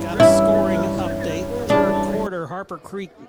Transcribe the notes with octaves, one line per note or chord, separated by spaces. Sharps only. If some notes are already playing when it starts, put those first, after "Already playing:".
Already playing: G2 E3 G3 C#4
G2 E3 G3 C#4 E4
G2 E3 G3 C#4
E3 G3 C#4 D4